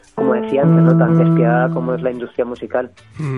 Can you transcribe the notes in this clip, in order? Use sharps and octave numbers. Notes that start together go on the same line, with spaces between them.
A3
E3
E3